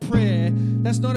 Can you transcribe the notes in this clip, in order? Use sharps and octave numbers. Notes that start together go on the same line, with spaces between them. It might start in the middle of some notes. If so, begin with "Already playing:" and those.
A#2 G#3 C#4